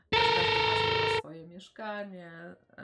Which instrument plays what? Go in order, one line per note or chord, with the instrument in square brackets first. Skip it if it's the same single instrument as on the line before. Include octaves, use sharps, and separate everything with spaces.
[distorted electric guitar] A4 A#4